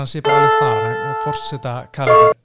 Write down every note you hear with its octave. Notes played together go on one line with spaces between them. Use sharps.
A4 F5
A4 D#5 F5 C#6